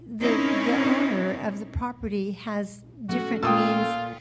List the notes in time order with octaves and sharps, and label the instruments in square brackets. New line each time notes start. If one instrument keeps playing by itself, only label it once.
[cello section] C4 C#4 D#4 E4 A#4 C#5
[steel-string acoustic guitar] A3 C#4 [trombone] F#4
[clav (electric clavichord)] A#2 A5 [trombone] F4 [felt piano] G5 D#6 E6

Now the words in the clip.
the the owner of the property has different means